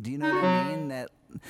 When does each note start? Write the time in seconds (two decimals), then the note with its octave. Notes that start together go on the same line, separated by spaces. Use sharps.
0.22 D#4
0.32 F#4
0.42 F#3